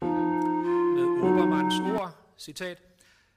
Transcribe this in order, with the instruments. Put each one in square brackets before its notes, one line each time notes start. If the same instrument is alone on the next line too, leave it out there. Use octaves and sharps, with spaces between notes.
[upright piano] F3 [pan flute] D#4
[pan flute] F4
[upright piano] F#3 [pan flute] D#4
[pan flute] C4